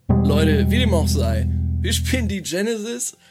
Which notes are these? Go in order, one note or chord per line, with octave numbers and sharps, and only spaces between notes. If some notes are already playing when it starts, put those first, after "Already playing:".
E2 B2 G3 G#3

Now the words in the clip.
Leute, wie dem auch sei, wir spielen die Genesis.